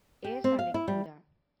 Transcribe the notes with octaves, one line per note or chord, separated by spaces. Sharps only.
G4
C4
F5
E4
G3